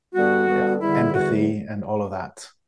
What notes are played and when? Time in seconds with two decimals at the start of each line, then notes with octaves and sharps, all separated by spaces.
0.14 G2 D3 G3 B3 F#4
0.47 G2 D3 G3 B3
0.81 E2 D3 G3 E4
1.14 E2 D3 G3 F#4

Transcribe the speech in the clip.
yeah empathy and all of that